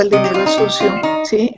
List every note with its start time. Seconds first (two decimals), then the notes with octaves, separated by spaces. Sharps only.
0.12 C3 D#5
0.24 G4
0.34 G3 C4 F4
0.46 D#4
0.57 C3 G4
0.80 G3 C4 F4
1.03 D#3 D#4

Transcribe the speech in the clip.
el dinero es sucio, ¿sí?